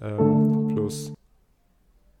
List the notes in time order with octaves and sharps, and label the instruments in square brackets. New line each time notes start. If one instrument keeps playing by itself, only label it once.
[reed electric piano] D3 A3 A4